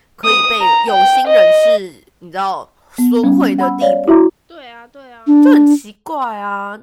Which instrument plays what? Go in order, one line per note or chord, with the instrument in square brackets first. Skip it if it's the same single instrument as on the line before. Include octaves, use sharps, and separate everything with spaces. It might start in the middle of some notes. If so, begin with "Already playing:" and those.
[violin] D#6
A#5
G5
D#5
[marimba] B3
G3 C#4
F#5 B5 E6
C#5 D5 F5
E4 F#4 E5 A#5 D6
[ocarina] D4